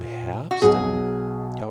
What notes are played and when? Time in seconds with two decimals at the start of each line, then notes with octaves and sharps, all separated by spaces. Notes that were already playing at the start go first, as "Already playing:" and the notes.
Already playing: A#2
0.51 F#4
0.62 B1 B2 F#3 G#4